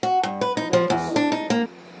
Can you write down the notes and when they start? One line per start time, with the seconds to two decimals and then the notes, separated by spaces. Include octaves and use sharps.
0.03 F#4
0.23 G2
0.41 B4
0.57 D#4
0.73 F3
0.90 E2
1.16 D4
1.32 D#4
1.50 A#3